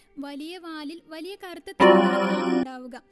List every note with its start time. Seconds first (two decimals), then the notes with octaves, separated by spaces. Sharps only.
1.80 F#3 G3 C4 F4 F#4 D5